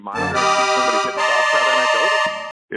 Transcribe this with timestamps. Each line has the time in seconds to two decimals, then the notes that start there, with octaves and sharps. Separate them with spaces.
0.14 F#2 D3 A#3 A5
0.34 G4 D#5 B5 D6 D#6 F6
1.17 D5 D#5 A5 A#5 C6